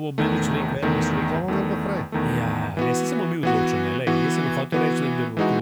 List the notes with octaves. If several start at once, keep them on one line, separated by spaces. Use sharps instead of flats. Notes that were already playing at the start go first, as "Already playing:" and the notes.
E2 D#3 A3
E2 D#3 A3
E2 D#3 A3
E2 D#3 A3
E3 B3 F#4
E3 B3 F#4
E3 B3 F#4
E3 B3 F#4
E3 G#3 D#4 F#4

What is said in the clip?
bom meni Če bo rekel, to več mislim. rekel. Pa bomo imeli pa frej. Ja, ne, se smo mi odločili. Ne, lej. Jaz sem hotel reči, da bo, ko